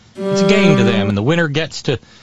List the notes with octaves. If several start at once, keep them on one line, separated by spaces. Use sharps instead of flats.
G3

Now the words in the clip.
It's a game to them, and the winner gets to